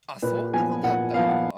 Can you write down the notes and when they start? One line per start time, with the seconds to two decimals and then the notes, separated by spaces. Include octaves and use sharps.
0.22 A#2 B4
0.53 F3 B3 G#5
0.84 A#2 F#5
1.14 F3 B3 F5
1.29 F#5